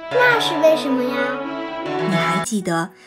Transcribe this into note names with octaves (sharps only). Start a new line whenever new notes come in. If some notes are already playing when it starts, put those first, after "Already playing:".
Already playing: E4
C#3
D3
B3
C#4
E4
D3 F#4
E3
E3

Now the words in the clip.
那是为什么呀？”你还记得